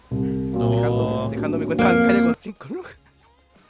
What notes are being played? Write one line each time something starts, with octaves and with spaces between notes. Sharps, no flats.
C2
A#2 F#3 A#3
A2
F#3 A#3 D4
F2 A#3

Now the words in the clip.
pues, No. Dejando, dejando mi cuenta bancaria con 5 lucas.